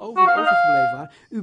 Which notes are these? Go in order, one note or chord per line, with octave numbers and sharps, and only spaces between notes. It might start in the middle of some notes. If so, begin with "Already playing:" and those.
F#4
F5
D#4
F5